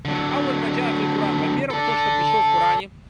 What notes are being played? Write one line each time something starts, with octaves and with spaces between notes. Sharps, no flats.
D3 F#3
A4 D5